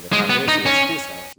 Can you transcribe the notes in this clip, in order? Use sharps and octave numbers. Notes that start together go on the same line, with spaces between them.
G#3
B3
D#4
C#4